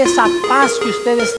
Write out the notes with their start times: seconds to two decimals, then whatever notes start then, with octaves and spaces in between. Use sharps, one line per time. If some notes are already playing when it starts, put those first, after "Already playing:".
0.05 F4
0.24 F4
0.44 G#4
0.62 A#4
0.81 G#4
1.20 A#4